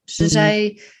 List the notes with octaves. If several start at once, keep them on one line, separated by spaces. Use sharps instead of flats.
E3
D#3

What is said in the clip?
Ze zei,